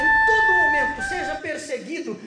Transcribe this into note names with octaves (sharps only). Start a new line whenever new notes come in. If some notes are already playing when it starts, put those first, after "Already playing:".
Already playing: A5
G5